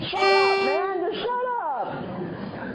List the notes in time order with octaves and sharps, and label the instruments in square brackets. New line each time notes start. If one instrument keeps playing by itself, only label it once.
[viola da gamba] G4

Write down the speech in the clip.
Shut up, man! Just shut up!